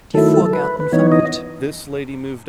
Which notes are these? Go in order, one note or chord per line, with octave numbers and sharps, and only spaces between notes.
D#3 F#3 A3 E4 A4
A4
A4
B4
B4
E3 B3 D#4 C#5
D#5